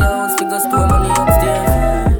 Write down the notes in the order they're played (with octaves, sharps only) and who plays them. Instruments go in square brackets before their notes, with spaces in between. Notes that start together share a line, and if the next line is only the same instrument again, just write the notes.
[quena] G5 [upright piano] F6
[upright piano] E6
D#6
[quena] G#5 [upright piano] A#5
[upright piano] E5
[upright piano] D#5 [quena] G5
[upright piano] E5
E5